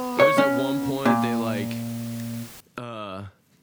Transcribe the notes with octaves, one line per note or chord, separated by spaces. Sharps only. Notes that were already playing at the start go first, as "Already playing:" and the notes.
C#5
C#4
A#2